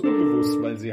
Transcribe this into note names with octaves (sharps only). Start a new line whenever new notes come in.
D4 A4 A#4